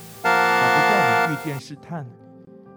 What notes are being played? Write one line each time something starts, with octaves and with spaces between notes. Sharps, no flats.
F3 A#3 A#4 F5 F#5 A5